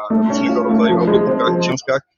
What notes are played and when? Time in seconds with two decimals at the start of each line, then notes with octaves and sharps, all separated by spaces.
0.10 A3
0.30 C#4
0.49 F4
0.69 A3
0.89 F3
1.07 G#3
1.27 C4
1.47 F3